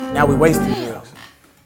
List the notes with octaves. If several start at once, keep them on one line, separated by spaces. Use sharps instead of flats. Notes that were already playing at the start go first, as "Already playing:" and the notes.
Already playing: C4
G1 G2 G3 A#3 C#4
G4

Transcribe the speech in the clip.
Now we wasting drugs.